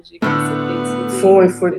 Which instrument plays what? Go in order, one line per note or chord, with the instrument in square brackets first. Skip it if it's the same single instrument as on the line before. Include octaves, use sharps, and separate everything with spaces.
[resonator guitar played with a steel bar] A2 D3 D4 [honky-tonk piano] A3 [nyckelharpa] B3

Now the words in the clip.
dia que você fez. Foi, bem, foi, foi, bem,